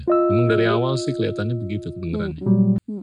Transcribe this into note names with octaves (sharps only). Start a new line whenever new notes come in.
F4 D#5 E6
A#2 F#3 G3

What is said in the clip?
gitu. Emang dari awal sih kelihatannya begitu kedengerannya. Mm-mm, mm-mm.